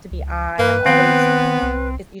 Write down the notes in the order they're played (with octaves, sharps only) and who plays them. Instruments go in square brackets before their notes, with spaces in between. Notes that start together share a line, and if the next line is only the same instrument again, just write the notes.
[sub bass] C#2
[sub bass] G2 [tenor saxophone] A#3 [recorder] B4
[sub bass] D#3 [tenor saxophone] B3 [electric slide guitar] C4
[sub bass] C2